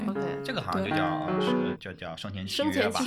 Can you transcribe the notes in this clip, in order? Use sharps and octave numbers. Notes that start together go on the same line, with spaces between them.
C#3
D#3
F#3
G#3
B3